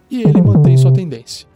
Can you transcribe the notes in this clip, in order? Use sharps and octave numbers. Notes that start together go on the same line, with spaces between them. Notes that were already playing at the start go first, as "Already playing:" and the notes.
D3
F3
G#2
D3
C3